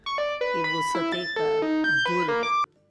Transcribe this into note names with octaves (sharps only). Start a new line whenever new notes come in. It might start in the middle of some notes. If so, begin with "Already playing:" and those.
C#6
D5
B4
B5
E4
A6
A4
D#4
G6
B4
A#3
D6